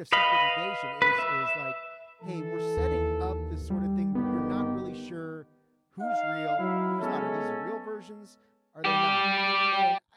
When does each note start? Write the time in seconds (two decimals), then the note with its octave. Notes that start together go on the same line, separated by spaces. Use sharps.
0.12 B4 D#5 F5 B5
1.02 B4
1.18 E5
2.22 E3 A4
2.77 D#2
3.70 G3
4.15 G1 D#3 B3 G4
6.01 D#4 D#5 F5
6.59 F#3 E4
7.01 G#3 B3 C#4 A4
8.85 G4 D5